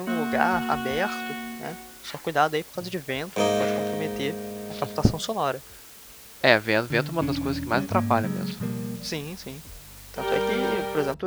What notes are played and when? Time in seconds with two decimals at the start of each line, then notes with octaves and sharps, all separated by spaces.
0.07 A#3 F#4
3.36 G#2 A#3 D#4
6.90 D3
7.21 E1 C#4 D4
7.73 G3 B3 C#4
7.90 G#2 A#3
8.23 C#3 F#3 G#3
8.60 B2 F3 G3 A#3
10.17 G3 A#4 G5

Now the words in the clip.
em um lugar aberto, né? Só cuidado aí por causa de vento, que pode comprometer a captação sonora. É, vento, vento é uma das coisas que mais atrapalha mesmo. Sim, sim. Tanto é que, por exemplo,